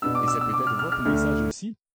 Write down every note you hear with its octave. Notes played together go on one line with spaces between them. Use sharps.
B2 B3 D4 E6
D6
E6
E6
D6
F6
F6
F6
D2 D3 A3